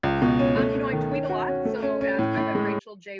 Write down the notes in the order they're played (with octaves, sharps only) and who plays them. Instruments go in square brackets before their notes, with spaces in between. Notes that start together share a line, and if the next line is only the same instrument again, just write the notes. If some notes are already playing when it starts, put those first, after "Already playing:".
[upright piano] C#2
B2
C#4
A3
C#4
D#3
C#4
F#4
C#4
A3
C#4
C#4
A2
A2
G#3